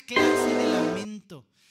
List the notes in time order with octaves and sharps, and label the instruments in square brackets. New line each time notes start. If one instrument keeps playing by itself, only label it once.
[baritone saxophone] A2 [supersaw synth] B3 D#4 [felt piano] G4 [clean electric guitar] C5 C6